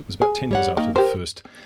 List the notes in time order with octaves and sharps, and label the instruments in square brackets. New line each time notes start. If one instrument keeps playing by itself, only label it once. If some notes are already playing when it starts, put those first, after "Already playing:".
[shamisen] G#4
[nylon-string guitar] G3 C#5 F#5
[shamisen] D#3 [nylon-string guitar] A#3
[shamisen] G4 C5 [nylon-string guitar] A#4